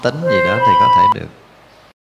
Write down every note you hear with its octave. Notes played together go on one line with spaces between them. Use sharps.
C5
B5